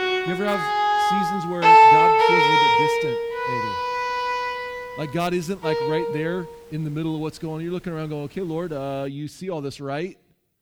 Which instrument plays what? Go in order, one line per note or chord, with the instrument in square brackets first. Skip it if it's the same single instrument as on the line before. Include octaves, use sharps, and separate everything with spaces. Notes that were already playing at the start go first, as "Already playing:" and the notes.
Already playing: [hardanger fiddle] F#4
G#4
A4
A#4
B4
A#4